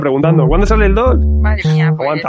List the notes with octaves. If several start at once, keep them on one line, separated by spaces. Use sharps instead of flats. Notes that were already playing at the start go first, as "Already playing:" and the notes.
D#3
D#1
A1
D2
D#3